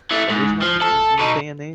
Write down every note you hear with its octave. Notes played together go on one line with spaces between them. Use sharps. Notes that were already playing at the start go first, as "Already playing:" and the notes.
E3 A3
G#2
F3
A4
B2 D#4